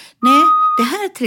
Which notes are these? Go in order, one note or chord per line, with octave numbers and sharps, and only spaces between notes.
D#6